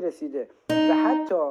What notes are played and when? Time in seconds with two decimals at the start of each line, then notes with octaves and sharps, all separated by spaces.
0.69 D#4